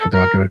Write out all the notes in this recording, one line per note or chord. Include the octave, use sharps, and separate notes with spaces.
A4
A#4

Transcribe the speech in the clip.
que tenga que ver